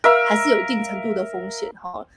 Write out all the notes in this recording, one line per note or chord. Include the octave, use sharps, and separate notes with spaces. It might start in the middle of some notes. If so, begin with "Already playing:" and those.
A#4 E5 F5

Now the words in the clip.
还是有一定程度的风险哈。